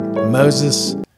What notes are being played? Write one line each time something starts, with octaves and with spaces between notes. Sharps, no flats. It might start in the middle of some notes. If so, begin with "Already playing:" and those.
Already playing: A2 E3 G3
C#5
A2 E3 G3 D5
C#3 E3 G3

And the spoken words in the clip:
Moses